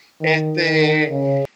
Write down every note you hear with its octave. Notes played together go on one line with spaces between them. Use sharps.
D#3
D#3
C#3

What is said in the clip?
Este,